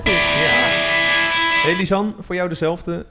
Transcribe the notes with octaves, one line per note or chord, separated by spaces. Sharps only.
E4 D5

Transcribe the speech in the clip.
taaltips. Ja. Ja. Hey Lisanne, voor jou dezelfde.